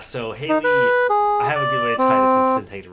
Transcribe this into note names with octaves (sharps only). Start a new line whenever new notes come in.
D#4
B4
G#4
D5
C4